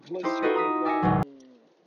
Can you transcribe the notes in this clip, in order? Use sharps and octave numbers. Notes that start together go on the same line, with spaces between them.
D#4 E4 G4 C5
D#4 F4 F#4 A4 B4 D#5
A#5 D#6 B6
D5 E5 G#5 A#6 C#7
G#1 C#2 B2 F#3